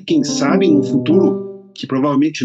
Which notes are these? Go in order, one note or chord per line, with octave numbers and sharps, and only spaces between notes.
D3
C4
G3
B2
B2
G3